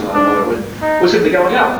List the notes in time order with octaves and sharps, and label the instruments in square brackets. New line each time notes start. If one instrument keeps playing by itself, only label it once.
[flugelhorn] D4
D#4